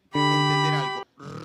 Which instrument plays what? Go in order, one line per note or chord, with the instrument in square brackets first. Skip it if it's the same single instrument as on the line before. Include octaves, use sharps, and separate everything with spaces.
[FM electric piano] D3 [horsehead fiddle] G4 [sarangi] B5